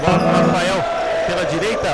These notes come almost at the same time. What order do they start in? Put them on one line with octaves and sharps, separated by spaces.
F#3 E3 A3 B3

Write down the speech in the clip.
Bola com o Rafael pela direita.